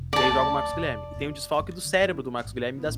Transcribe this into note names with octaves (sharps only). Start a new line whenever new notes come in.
D5 A5